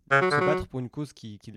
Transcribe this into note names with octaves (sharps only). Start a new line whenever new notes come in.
C#3
F#3
D3
F#3